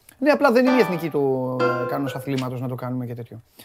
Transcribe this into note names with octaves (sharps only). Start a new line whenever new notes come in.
E3 B3 D4 G4 D5
C4 F4 B4 C5
C5